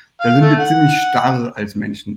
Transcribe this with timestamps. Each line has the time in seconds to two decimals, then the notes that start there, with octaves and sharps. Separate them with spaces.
0.20 F5
0.41 A3
0.59 F#5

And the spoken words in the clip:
da sind wir ziemlich starr als Menschen.